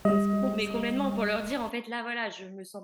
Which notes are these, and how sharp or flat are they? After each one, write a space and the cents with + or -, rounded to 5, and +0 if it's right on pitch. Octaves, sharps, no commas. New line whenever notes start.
G3 +35 D#5 +25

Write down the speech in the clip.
Parce que bon, mais complètement, pour leur dire, en fait, là, voilà, je me sens